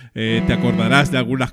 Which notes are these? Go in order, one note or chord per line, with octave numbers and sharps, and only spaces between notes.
E3 F#3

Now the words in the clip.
eh, te acordarás de algunas